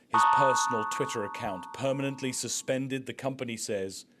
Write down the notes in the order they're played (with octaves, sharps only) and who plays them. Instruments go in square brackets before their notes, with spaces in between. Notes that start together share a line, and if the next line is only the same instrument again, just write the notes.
[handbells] A5 A#5 C#6 D#6 F#6